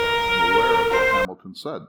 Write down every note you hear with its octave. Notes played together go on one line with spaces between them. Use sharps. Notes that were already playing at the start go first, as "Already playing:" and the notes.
Already playing: A#4
C5